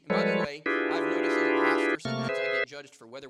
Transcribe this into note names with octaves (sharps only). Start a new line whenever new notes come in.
F3 G3 G#3 A4 B4 C#5
D4 E4 F4 G4 G#4 B4
C3 A3 A#3 C#6 F6
G#4 B4 C5 E5